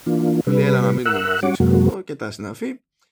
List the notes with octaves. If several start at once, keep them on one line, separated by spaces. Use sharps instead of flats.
E3 A#3 D4 F4
C3 G3 B4
A#4 E5 F#5 E6 F#6
G3 C#4 F#4 C#5 F#5 D6
F#2 C3 F#3 G#3 A#3 F#4